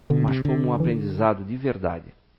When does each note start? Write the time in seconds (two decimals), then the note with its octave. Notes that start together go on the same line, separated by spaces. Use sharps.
0.10 B2 D3
0.28 C3
0.45 D3
0.80 E3